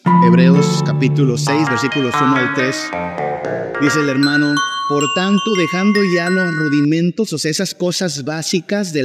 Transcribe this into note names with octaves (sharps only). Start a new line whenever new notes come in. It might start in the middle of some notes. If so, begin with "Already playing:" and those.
F3 B5
D2 A4
A#2
A#3
D#5
D3
C#4
D#4
F2
D2
A#1
A#3
A#3
F#6
C#6
F7
C#6
C7
A#6
F#6